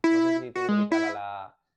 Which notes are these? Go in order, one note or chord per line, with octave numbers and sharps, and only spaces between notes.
E4
F#4
G#3
E4